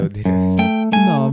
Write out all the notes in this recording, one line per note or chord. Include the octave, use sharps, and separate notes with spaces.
F#2
A3 G5
A3 G#5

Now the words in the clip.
devo dire. No, è